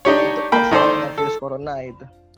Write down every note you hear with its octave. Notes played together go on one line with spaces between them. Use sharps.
D4 D#4 G4 C#5
A#3 G5 B5
D#3 D#4 A4 C5 D5
A4